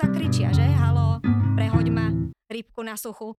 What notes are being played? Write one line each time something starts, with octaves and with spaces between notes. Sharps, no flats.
C3 G3
G2 B2
A1 F#2 C#3
G#2 A#3 B3
G#2 C3
D2 A2 C3 E3